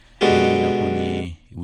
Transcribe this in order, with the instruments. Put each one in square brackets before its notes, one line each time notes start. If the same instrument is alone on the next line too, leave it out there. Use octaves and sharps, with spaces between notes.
[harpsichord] B2 D3 G#3 B3 F#4 G4